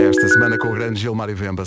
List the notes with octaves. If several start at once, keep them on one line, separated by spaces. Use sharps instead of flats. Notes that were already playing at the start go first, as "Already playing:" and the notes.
Already playing: D#4 F#4 B4
G#6
F#6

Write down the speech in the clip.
Esta semana com o grande Gilmário Vemba.